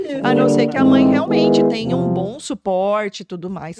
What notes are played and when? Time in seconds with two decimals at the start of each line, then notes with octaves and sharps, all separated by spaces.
0.21 D3 G3 A#3
0.74 A2 E3 G#3 C4 D#4
1.27 D#3 G#3 B3 E4 G#4
1.80 E2 C3 F3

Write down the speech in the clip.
a não ser que a mãe realmente tenha um bom suporte e tudo mais.